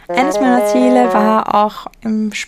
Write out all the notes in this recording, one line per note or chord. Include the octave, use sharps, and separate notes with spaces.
F3
F#3
G#3
F#3
G#3
G#3
F#3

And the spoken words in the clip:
eines meiner Ziele war auch im,